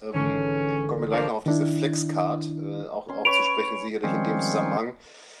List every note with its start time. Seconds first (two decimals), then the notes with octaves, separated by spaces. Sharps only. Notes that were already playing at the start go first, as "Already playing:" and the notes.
0.14 G#1 D3 E3 C#4
1.12 F3 A#3 D4 C#6 D6 B6
1.46 D#3 D4 E4
3.08 C#4 C6
3.25 B4 C#5 C#6 D7 F7
4.04 D#3 F3 G3 G#3 C4 C#4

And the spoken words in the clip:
Ähm, kommen wir gleich noch auf diese Flexcard, äh, auch, auch zu sprechen, sicherlich in dem Zusammenhang.